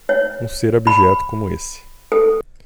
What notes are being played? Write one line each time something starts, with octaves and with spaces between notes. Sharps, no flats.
C#5
B5
A4